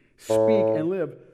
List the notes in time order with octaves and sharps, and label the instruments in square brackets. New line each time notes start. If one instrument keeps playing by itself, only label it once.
[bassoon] A2